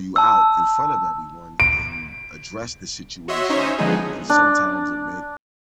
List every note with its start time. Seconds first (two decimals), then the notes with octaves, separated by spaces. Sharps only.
0.16 A5 E6
1.60 D7
3.28 F#4 C#5 D#5 E5 C6
3.49 C#4 D#4 C5 C#5 D#5 E5
3.78 D3 F3 G#3 B3 D#4 G#4
4.29 D4